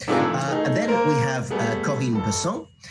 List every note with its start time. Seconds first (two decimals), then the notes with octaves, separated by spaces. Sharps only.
0.07 G#2 C3 A3 D4 F4 G#4
0.26 E3
0.48 A3 D#4 G#4
0.88 A#3 A#4 C5
1.51 G3 A3 B3 G#4
2.13 F#1 A4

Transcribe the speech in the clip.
Uh, and then we have uh, Corinne Besson.